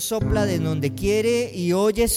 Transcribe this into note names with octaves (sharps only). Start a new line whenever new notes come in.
G#2 C3